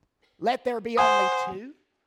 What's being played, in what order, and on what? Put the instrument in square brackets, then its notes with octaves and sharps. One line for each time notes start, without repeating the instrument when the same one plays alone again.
[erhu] C5 [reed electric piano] F#5 G#5 D#6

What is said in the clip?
let there be only two